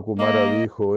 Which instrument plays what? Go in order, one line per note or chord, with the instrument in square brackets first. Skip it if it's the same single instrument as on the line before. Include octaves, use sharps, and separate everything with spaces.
[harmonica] A#3 [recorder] D#5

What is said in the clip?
Kumara dijo,